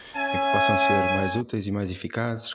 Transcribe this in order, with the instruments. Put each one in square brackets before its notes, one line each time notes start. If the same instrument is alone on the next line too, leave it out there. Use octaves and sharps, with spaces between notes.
[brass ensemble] C#4 E5 G#5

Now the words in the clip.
e que possam ser mais úteis e mais eficazes.